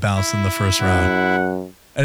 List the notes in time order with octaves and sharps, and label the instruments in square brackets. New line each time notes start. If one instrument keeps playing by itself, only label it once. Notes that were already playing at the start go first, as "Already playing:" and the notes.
[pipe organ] E4
[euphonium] F#2 [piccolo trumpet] F#5